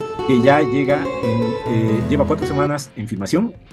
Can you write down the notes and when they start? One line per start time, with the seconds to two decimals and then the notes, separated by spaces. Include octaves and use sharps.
0.01 A4
0.19 F#4
0.43 F#4
0.90 C#4
1.05 C5
1.23 B4
1.42 A4
1.66 B2
1.88 G#3
2.01 E2
2.42 F#4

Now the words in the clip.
que ya llega en, eh, lleva cuatro semanas en filmación.